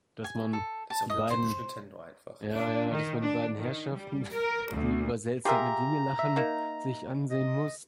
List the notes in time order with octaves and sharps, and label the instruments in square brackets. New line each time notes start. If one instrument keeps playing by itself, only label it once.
[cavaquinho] G#5
A4
A5
D#5
C5
[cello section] D4
D#3
D4
D#3
G3
A#4
D2
[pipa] F4 G#4 A#4 [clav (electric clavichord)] G4 E5 [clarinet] A#5
[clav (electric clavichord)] E5
[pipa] A#3 D#4
[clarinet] D#5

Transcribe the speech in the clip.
Dass man das ist die beiden, Nintendo einfach. Ja, ja, dass man die beiden Herrschaften, die über seltsame Dinge lachen, sich ansehen muss.